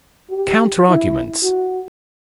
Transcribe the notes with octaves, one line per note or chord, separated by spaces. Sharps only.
G4
E4
F#4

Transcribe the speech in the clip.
Counterarguments.